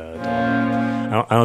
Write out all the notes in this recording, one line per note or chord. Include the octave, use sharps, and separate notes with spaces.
A#2 F3 C#4